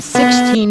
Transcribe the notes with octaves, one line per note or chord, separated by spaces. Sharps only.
B3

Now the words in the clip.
16